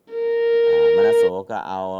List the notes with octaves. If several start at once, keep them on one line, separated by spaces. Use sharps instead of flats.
A#4